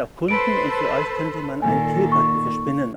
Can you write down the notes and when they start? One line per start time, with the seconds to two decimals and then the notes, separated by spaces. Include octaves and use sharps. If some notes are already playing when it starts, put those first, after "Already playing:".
0.28 A4 B4 C5 D7
1.62 A#2 D#3 A4 G#5
2.12 C#6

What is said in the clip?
auch Kunden und für euch könnte man einen Kill-Button für Spinnen